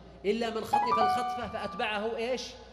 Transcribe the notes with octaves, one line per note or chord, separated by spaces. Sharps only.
G#5
B5
D6
F#5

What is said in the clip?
إلا من خطف الخطفة فأتبعه إيش؟